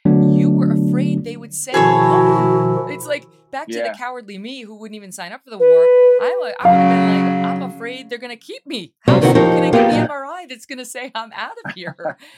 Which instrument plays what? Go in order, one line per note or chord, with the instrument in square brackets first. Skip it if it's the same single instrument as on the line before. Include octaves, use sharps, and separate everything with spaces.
[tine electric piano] D3 F#3 A3 B3 D4
[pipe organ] B2 D#3 F3 [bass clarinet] E4 [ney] F#4 [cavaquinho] G#4 A4 C#5
[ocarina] B4
[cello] C#3 F#3 [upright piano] F5
[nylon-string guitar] C3 F#3 G3 A3 C4 C#4
C3 D#3 E3 C4 D#4 F#4
F3 D#4 G4 A#4 C#5
A#3 B3 F4 G4 G#4 A#4
A#2 F#3 D#4